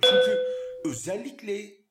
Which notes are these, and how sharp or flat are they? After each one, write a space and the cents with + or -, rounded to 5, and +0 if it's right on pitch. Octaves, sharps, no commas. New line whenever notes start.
B4 +40